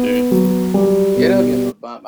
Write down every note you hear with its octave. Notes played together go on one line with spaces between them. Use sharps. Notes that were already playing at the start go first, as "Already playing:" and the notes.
Already playing: B3
F#3
G3
B2